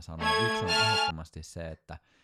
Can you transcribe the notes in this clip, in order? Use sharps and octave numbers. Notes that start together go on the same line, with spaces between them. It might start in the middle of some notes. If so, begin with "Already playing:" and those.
A3 G#6
A3 G#5 A5 F6